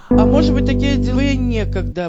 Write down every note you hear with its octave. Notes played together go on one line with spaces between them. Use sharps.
G1 B3